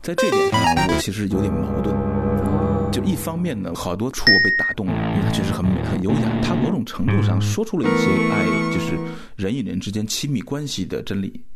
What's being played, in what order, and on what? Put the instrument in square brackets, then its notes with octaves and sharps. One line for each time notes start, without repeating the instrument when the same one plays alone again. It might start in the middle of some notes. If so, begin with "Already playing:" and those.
[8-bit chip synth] C5
G4
A2 B5
G#5 A#5
G#1 G5 A#5
D2 E4
[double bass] C#2 G2
[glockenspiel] A#6
[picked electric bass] A1
D#1
D2 A#2 A3
[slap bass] G#2
[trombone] E3 [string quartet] A3 C#6 [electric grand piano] B3 A#4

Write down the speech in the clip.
在这一点上呢，我其实有点矛盾。哦，就一方面呢，好多处我被打动了，因为它确实很美、很优雅，它某种程度上说出了一些爱，就是人与人之间亲密关系的真理。